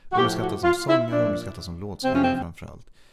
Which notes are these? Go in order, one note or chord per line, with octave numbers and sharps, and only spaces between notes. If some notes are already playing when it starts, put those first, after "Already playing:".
F#4
A2 F3 G4
F#4
F4
E4
A#2 F3 D4
C3 F3 C4
C#4
C4